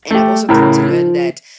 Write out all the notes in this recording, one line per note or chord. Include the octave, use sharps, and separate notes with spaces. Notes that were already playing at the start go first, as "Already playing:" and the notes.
A3 G4
A2 C#3 A#4
F3